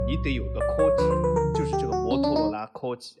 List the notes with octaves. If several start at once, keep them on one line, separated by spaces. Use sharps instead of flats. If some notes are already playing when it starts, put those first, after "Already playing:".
Already playing: B1 A2 F#3 C#5
D5
C#5
D2 D3 F3 B4
C5
B4
A#4
A4
G4
F#4
C#4
D4
D#4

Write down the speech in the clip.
你得有一个 call 机，就是这个摩托罗拉 call 机。